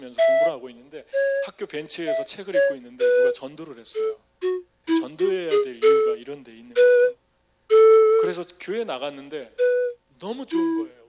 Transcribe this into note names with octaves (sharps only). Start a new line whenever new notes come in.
E5
C#5
E5
C#5
B4
A4
F#4
E4
F#4
G#4
A4
B4
A4
B4
E4